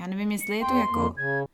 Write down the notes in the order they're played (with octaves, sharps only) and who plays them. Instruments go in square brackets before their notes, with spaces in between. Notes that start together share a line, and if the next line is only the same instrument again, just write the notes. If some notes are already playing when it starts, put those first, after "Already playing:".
[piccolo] C#7
[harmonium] E2 G5 [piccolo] C6
[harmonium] F2 A#3
[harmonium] C#3 [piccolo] G#6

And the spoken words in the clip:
Já nevím, jestli je to jako